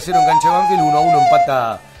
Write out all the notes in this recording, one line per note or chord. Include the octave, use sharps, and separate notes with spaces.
F#5
A#5
A#5
G#5
F#5
F5
F#5
F5